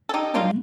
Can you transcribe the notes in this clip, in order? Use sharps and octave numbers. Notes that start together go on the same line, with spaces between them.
A4
D#4 G4
G3 A#3 D4 F4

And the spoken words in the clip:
Uhum.